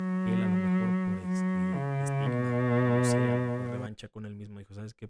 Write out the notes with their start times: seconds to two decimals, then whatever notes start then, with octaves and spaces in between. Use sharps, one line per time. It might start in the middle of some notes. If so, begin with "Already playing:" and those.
Already playing: F#3
1.25 F#3
1.75 C#3
2.26 B2